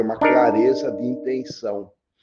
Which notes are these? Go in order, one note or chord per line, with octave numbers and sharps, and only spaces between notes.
D4 D#4 A#4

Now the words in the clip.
Uma clareza de intenção.